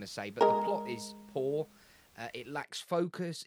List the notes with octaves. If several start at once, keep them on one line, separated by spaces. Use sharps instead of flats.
G#3 A#4